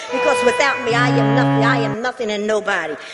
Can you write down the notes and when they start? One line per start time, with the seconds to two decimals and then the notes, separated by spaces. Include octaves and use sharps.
0.12 B4
0.90 C#3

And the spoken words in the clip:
Because without me, I am nothing. I am nothing and nobody.